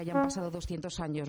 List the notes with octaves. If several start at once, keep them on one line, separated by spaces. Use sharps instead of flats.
C#4